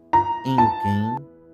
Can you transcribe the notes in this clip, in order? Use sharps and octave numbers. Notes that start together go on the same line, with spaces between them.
A#5
A5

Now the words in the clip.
em quem